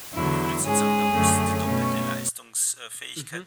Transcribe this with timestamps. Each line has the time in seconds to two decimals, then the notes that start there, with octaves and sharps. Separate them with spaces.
0.13 E2 D3 F#3 E4
0.63 G#2 G#3 C#4 G#4
1.12 F#2 D3 A3 C#4
1.62 B2 A3 C#4